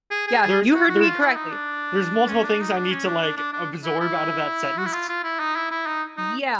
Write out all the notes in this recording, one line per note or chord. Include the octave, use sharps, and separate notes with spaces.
G#4
G#4
G#4
F#4
F#4
F4
E4
D#4
D4
C#4
D4
D#4
D4
C#4
D4
D4
D4
D4
E4
E4
F#4
E4
F4
F4
E4
D#4
E4
E4
D#4
D#4